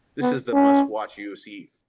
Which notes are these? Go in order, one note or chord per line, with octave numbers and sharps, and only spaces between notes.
B3
C#4